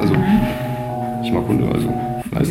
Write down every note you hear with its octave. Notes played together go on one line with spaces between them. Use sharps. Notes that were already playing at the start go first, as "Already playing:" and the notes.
Already playing: B2 G#5
B2
B2
B2
A#2 F#5
A#2
A#2
A#2
B2 F#5